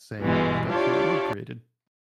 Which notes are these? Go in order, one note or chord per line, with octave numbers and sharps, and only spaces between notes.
G1 B2 E3 G3 G#3
D4 E4 F4 G4 C#5 D5